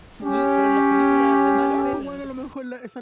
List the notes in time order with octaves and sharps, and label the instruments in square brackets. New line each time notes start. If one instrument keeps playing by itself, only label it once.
[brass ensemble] C#4 G4